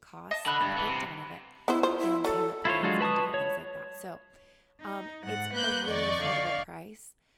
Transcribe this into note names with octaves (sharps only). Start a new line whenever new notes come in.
D#5 A5
D3 A5 B5 F#6
G2
E3 B3
C3
B3 E4 C5
F4 C5
E4
F#3 A4
E4 F4 C5 C#5
F#3 G#3 D4 F4 F#4
B4 A5 C#6 D#6
C#5
D#4
G#2 F#5
A#3 B4 F#6 G6
F2 D#3 D5 D#5 C#6
D3 F5